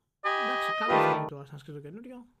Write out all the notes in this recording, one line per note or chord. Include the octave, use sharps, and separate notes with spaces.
G4 D#5 G#5 B5
D#3 G3 A3 F4 G4 B4